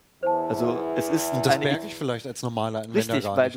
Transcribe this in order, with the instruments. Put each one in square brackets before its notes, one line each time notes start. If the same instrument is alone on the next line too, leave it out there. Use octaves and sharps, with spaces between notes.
[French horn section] E2 E4 [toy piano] C5 A5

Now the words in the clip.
Also es ist Und das merke ich vielleicht als normaler Anwender Richtig, gar weil nicht.